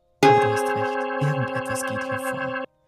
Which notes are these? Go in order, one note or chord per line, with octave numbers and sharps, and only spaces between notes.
C4 G#4 C5 C#5